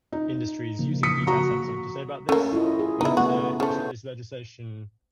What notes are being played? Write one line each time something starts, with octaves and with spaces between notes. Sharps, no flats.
D#4
C#3 F3 A#3
D#6 B6 C#7
F#4 A#5 C#6
A3 A#3 C#4
E4 F4 D#5
G#4
C#3 B3 D#4 E4
A3 B3 F#4
C#3 A3 C5